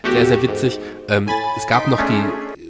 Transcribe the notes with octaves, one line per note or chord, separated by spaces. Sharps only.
E2 A3 F#4 G4
G#2
A2 G#5 B5 A6
D#4 C6 B6 D7
A3 C#4 D4 G#4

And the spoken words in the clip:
Sehr, sehr witzig. Ähm, es gab noch die